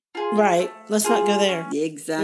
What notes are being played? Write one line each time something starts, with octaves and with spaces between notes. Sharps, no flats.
F4 G#4
A3
F4 G#4
C#4